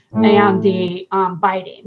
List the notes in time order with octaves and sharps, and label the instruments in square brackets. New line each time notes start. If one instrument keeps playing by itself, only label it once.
[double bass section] A2 A3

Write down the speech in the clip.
and the um, biting.